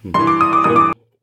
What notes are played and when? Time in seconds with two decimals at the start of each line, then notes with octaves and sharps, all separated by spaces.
0.14 G2 E3 C6
0.27 D6
0.41 D#6
0.53 D6
0.64 G2 E3 D#6
0.76 D6